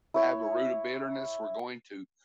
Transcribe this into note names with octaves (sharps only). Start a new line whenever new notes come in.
E4 C#5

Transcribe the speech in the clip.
have a root of bitterness, we're going to